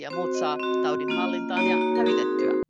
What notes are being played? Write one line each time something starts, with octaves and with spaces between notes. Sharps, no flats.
C4 F#4 C5
D#5
C4 F#4
A#3 C#4 F4
A#3 D#4 F#4 C#5
F#4
A#4
C4 D#4 F#4 G#4
C5